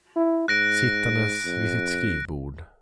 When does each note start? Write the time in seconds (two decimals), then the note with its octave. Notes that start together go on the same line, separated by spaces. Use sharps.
0.16 E4
0.48 G#2 F#6 A#6 D7
1.45 F2